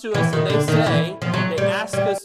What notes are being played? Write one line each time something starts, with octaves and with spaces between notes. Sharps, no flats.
E3
D#3
D3
D#3
E3
F3
F#3
G3
G3